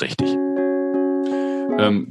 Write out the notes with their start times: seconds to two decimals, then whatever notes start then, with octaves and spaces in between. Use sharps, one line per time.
0.19 C#4 F#4 C#5
0.57 C#4 F#4 C#5
0.94 C#4 F#4 C#5
1.31 C#4 F#4 C#5
1.69 B3 G#4 E5 G#5